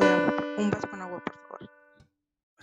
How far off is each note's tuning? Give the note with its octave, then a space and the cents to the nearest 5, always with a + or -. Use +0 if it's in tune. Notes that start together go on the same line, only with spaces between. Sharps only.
D4 +0 B4 +10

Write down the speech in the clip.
de agua, un vaso con agua, por favor. O